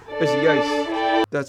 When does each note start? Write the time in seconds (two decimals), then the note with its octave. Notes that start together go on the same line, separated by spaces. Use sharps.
0.11 D4 A4 D5
0.92 E4 A4 D5 G5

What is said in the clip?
is juis dat